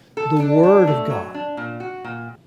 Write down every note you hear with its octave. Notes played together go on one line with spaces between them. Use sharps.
A4
D4
D4
A3
F#3
D4
A#2
F#4
A#2